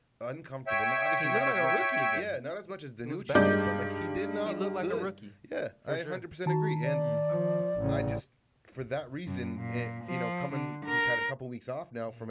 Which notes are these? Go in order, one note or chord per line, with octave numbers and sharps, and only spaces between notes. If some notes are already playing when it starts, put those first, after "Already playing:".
C#5 E5 G5 E6
G2 G#3 D#4 D5 D6 G6
D#3 F#4 A5 A#5
D5
F3
A1 C#3
F#2
A#2
F3
D3
A#4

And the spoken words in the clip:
Uncomfortable. Not obviously He looked not like as a much. rookie again. Yeah, not as much as was DiNucci bad, did, man. but like he did not He looked look like a rookie. Yeah, I sure. 100 percent agree. And mm. I just for that reason, it, you know, coming, he's had a couple weeks off now from